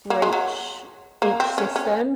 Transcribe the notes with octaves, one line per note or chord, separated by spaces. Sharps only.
A#3
G#3
F#3
A#3
C4
C#4
C#4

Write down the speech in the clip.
for each each system,